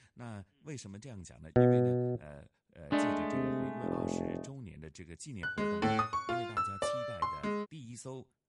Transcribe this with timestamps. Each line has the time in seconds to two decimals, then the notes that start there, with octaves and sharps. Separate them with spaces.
1.56 B2
2.92 G#3 A3 D4
3.32 C3
3.83 F1
5.43 F#6
5.58 G#3
5.82 A2
5.99 D#6
6.13 C#6
6.29 F4
6.57 E6
6.82 D5
7.22 C6
7.43 G#3